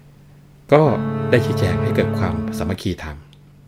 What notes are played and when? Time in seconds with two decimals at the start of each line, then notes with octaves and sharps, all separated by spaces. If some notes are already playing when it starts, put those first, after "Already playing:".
0.85 G#2 C#3 A3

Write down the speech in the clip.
ก็ได้ชี้แจงให้เกิดความสามัคคีธรรม